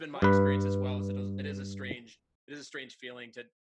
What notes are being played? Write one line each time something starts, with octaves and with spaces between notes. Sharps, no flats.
G2 B4